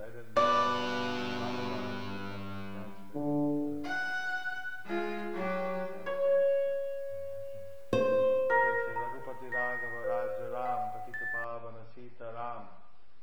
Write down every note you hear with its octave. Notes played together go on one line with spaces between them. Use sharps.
G2 B2 B4 D5
D3
F#5
G#3 F4
F#3 G4
C#5
C5
A#4
A#5
A#6
C5
F#5
A6